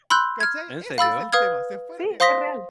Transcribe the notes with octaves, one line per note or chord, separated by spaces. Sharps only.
B5 C6 E6 F#6 G6
F6 G#6
F5 B5 E6 A6
B4 F5 D#6 F6 G#6
C5 F5 C6 D#6 A#6 B6